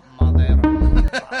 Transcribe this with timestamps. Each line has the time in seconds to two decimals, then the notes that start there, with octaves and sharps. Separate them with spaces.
0.21 E2
0.35 E2
0.49 C#2
0.64 D#4
0.81 B1
0.92 F1